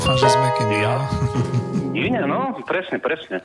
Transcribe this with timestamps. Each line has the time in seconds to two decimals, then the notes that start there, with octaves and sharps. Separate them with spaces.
0.05 C5 C#6 F7
0.22 G#4 B4 D#5 E5 A#5
1.35 C2 C3 F3